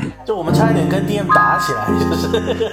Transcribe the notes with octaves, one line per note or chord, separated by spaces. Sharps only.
F#2 D3 F3
C6 D#6 G#6
F2 G#3